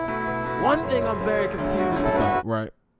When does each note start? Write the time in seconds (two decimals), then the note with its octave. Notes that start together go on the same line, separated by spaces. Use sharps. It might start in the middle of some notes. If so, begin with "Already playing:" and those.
Already playing: B2 E4
0.08 A3 F#4
0.27 B2
0.45 A3 F#4
0.64 F#1
0.83 F#2 F#3
1.02 F#1
1.21 F#2 F#3
1.39 E1
1.58 D2 D3 F#3
1.77 E1 F#4
1.90 E4
1.96 D2 D3 F#3
2.02 E4 A4
2.15 F#2 F#4 B4